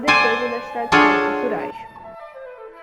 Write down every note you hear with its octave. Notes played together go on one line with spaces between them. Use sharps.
A4 C5 D5 G#5
D4 F4 G#4 A4 C#5 F#5